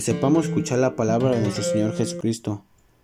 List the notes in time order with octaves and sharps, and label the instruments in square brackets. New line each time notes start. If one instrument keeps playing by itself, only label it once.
[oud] D3 [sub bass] F3
[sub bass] F3
[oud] D#3
[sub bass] E3
F3
[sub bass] B2 [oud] G#3
[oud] G3
[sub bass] B2
[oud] F#3
F3